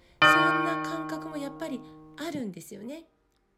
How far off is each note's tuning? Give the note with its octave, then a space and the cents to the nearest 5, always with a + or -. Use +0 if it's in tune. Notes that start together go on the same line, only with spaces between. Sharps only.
D#3 +0 D5 +35